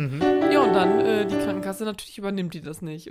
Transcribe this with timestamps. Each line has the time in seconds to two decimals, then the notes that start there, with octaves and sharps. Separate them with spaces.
0.21 D4 F#4
0.41 E4 G4
0.61 F#4 A4
0.82 E4 G4
1.32 D4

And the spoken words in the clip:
Mhm. Ja, und dann äh, die Krankenkasse natürlich übernimmt die das nicht.